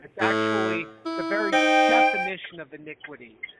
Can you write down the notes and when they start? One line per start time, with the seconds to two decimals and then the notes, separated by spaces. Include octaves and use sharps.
0.21 A2
1.06 E4
1.52 D#4 C5 G5